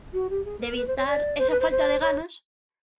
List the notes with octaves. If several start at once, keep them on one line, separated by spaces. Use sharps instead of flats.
F#4
G4
G#4
A#4
B4
C5
C#5
D5
C5
B4
C5
C5
C#5